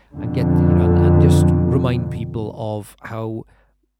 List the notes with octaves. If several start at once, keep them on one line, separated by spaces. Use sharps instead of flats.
F2 B2 D3